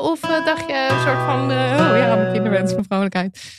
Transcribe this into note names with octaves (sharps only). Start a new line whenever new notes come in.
E4
B2 G4
F#3